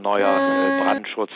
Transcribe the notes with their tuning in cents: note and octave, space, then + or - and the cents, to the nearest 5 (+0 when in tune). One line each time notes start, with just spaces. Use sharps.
C#4 -15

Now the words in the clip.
neuer äh, Brandschutz,